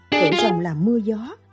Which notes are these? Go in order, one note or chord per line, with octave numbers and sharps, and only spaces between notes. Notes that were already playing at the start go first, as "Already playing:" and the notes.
D4 G#4
F4
G#4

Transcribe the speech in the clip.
cởi rồng làm mưa gió,